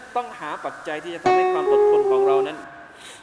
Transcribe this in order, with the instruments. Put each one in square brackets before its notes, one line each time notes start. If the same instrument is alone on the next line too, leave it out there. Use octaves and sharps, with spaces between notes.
[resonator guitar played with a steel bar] F#4
[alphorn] G#4
G4